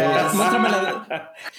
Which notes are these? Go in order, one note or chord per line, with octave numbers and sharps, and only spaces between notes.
C#6
F#4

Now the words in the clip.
Ah, muéstrame, la,